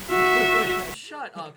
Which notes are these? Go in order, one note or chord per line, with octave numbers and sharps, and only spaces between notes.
F#4 E5